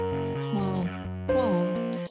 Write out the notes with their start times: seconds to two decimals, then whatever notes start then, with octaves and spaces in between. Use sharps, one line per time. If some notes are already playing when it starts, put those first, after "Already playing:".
Already playing: F#2 A#4
0.12 C#3
0.35 C#3
0.59 F#2
0.82 F#2
1.05 F#2
1.28 D4 C5
1.52 F3
1.76 A#3